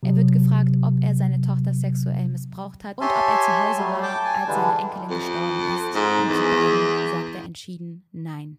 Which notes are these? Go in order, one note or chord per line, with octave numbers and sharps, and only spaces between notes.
C3 F#3
G4 C#5 E5 G#5 A5 C6
F#3 G3 A3
G5 A5 D6
G#5 A5
D3 E3 G3 G#3 D4
F2
G#2
E2